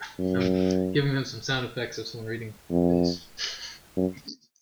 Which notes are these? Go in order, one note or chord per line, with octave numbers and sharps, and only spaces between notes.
F#2
F2
F#2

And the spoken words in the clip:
I'm giving them some sound effects of someone reading the face.